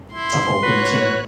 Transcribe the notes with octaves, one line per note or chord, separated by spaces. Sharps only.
E4 C6
F#4 B4 C#5 F#6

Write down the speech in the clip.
十五分钟，